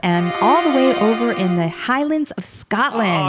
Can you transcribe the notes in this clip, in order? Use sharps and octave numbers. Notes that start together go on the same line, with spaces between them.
F4 G4 D#5 F5 F#5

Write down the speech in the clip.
And I'm all the way over in the Highlands of Scotland.